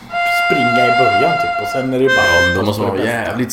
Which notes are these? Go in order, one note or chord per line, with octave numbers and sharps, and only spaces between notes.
F5
C5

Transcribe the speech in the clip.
springa i början typ och sen är det bara Ja men hoppas måste vara jävligt